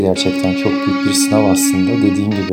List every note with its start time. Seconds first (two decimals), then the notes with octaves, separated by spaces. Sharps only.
0.16 C#4
2.32 D#4